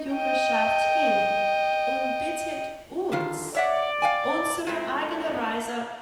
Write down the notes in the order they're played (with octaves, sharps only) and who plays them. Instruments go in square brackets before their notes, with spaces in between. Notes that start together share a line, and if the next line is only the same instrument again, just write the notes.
[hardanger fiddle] D#5 G5
[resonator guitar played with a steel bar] D3 D#3 F4
[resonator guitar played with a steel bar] C#5 E5 F#5 [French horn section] D5
[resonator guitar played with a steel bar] F5 G5 G#5
[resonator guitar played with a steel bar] G#3 A3 F4 [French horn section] C4
[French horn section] A#3 C#4 D4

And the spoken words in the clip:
Jüngerschaft hin und bittet uns, unsere eigene Reise